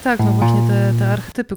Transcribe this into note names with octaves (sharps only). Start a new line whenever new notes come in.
A2
A#2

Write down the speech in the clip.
tak, no właśnie te, te archetypy,